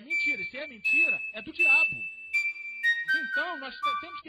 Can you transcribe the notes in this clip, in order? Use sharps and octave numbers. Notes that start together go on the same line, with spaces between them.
D7
E7
E7
D7
A#6
G6
F#6
D6